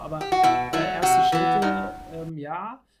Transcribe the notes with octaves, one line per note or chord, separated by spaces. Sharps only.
G4
F#4
B2 E4
F#3 A3 E4
C3 F#4
E3 B3
G2 D#4